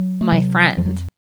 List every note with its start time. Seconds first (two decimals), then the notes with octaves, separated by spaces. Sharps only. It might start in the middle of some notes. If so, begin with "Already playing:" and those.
Already playing: F#3
0.21 A3
0.32 C3 F#3
0.77 F2 F3
0.85 F#3